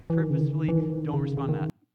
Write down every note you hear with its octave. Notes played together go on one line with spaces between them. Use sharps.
E3
D#3
C#3
D#3
E3
D#3
C#3
C#3
D#3